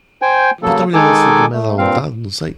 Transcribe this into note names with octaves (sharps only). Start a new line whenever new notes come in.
C5 G5 G#5
C#3 F#3 A#3 A4
D#3 G#3 D#4 A4 G#5 D6
A3
G2 A#2 C4 F5